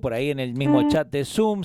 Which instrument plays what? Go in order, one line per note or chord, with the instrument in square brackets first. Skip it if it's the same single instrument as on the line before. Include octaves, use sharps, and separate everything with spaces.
[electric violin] D4